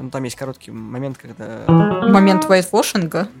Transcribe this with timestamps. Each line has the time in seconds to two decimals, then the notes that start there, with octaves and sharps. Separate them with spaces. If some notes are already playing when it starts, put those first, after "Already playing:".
1.69 E3
1.80 G#3
1.91 F#3
2.02 A#3
2.13 D#4